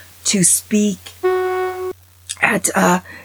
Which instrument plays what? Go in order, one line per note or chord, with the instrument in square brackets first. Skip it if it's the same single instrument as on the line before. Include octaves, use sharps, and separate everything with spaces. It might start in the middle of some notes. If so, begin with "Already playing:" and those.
[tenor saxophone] F#4